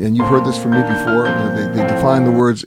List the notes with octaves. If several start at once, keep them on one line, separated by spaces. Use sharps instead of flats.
A#2 A3 C4 C6
D#3 A#3 D4 G6
G6
F6
A#2 F3 C4 G6
A2 F3 C4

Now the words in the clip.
and you've heard this from me before, you know, they, they define the words